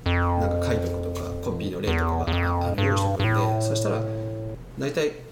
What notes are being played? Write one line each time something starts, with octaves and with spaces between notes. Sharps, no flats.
F2
E2
E2
F2
G2
G2
A2